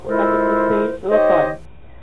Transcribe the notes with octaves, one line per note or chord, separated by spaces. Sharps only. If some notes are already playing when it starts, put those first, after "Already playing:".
G#3 E4 F4 A4 A#4 C5
D#4 G4 C5 C#5 D#5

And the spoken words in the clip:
favor. Capítulo 6, Lotório.